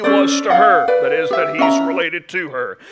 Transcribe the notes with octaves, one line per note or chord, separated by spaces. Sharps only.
C#4 A4 C5 D5
F5 F#5
B4 D5
G4 E5
C#4 D#5 E5 A#5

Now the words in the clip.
was to her, that is, that he's related to her.